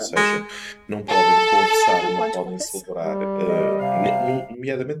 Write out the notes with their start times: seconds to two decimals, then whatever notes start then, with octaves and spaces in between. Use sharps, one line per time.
0.16 G#3
1.10 A4
3.02 G3
3.49 F2 G4 D#5
3.79 C3 F5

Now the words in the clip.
seja, não podem confessar, Não não, pode podem confessar. celebrar, ne- nomeadamente